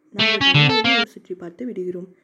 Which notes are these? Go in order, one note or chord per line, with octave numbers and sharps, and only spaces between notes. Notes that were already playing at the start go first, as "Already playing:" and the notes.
A3
C#4
D3
A4
A#3